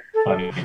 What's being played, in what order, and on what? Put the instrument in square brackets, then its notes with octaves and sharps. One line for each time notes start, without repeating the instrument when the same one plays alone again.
[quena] A4